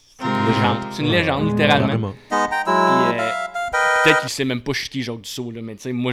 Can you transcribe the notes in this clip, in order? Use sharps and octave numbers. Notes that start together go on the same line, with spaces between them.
C3 G#3 C4 F4 A#4
E2 A#2 G3 G#3 B3
G#3 B3 D#4 D#5
G5 A#5
F#3 G#3 E4 E6
E5 F5
F5
A#4 B4 D#5 G5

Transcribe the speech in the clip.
c'est une Légende. légende. C'est une légende, littéralement. Vraiment. Puis euh, peut-être qu'il sait même pas je suis qui Jacques Dussault, là, mais tu sais, moi,